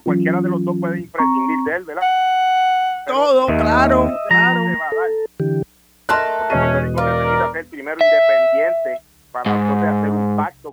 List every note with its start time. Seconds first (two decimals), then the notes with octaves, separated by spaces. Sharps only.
0.06 E3 F#3 C#4 F4
1.19 C4 A#5 C#6
2.02 F#5
3.48 D#2 D#3 D#5 E5
4.31 F3 A#5
4.92 A4
5.40 D3 E3 G4
6.09 A3 A#4 D#5 A5 C6 F#6
6.50 E1 C#4 D#5 D#7
6.98 F4 A#4 D5
8.01 E5
9.46 G#2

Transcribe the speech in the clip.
cualquiera de los dos puede imprescindir de él, ¿verdad? Todo, claro, no claro. se va a dar. Porque Puerto Rico necesita ser primero independiente para entonces hacer un pacto